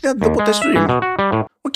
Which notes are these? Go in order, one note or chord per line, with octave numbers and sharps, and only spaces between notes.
D#2
G#3
E5
E3
B2
F#4
G3
A2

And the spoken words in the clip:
δεν θα δω ποτέ στη ζωή μου. OK.